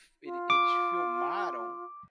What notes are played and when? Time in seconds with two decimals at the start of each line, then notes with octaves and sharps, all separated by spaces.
0.24 F4
0.50 D6